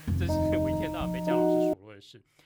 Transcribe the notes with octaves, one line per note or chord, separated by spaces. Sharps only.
F1 D#2
D#4
F3
D#4 F#4